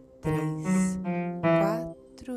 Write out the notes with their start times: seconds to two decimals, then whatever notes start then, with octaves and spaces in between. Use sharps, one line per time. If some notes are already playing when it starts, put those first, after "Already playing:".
0.25 D#3
0.65 F#3
1.04 F3
1.43 E3